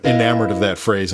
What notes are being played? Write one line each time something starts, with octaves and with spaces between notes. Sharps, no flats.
E4 A#4 B4 D#5 F5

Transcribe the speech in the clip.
enamored of that phrase,